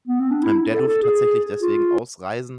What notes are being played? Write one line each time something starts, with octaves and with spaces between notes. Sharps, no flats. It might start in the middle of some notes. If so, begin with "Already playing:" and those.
B3
C4
D4
E4
A4
A4
G#4
F4